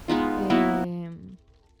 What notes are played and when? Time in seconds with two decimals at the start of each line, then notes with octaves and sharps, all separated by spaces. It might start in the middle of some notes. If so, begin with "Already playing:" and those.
0.08 G#3 B3 D#4 F4
0.50 A#3 B3 E4 F#4